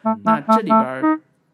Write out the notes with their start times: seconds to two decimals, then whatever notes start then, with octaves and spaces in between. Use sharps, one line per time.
0.05 A3
0.26 A3
0.49 A3
0.70 A3
1.03 D#4